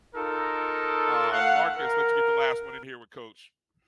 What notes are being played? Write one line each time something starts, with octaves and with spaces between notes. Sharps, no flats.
D#4 F4 A4 A#4
A3 F5 F#5
A#4